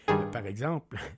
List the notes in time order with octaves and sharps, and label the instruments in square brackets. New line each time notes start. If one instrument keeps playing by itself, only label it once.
[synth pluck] G2 D#3 G3 G#4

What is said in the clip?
euh, par exemple,